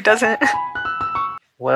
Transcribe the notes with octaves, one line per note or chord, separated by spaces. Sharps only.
F#5
G#5
G#5
B5
F#6
E6
E6
C#6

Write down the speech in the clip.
doesn't. What